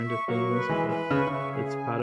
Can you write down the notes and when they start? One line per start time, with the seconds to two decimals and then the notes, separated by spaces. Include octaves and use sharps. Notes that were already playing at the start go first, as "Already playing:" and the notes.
Already playing: E5
0.08 C#6
0.28 F#3 A#3 C#6
0.49 B4
0.69 E3 G#3 E5
0.89 B4
1.10 C#3 C#6
1.27 C#3 E5
1.52 G#4
1.73 G#5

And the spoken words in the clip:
into things. But it's part